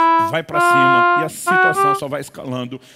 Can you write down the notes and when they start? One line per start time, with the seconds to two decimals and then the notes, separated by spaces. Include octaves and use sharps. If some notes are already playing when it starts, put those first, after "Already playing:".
Already playing: E4
0.54 F4
1.47 F4
1.52 F#4
1.76 G4